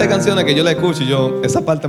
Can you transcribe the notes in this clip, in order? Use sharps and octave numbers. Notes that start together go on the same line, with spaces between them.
A#2 D#3
G3 C4 G4
D#3
G3 C4 G4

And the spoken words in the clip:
hay canciones que yo la escucho y yo, esa parte